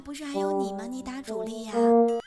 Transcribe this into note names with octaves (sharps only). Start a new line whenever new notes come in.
G3
A3
A#3